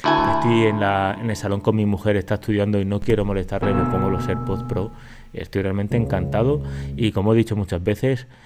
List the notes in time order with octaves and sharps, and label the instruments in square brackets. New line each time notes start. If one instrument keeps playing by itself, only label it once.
[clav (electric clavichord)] D2 E4 G#5
[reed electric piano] D2 B2 A3 A#3 G#5 E6
[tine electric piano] C#2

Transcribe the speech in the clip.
Estoy en, la, en el salón con mi mujer, está estudiando y no quiero molestarle, me pongo los AirPods Pro. Estoy realmente encantado y como he dicho muchas veces,